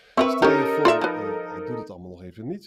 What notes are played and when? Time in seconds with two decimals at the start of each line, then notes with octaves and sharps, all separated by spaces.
0.17 C4 A#4 B4 E5 C#6
0.42 C#4 D#4 G4 A4 A#4
0.85 F4 D5 E5
1.01 F3 B4